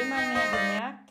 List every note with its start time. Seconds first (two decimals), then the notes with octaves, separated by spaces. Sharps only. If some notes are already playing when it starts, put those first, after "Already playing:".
Already playing: D#4
0.17 D#5 G5
0.35 C5 D#5
0.53 D5 F5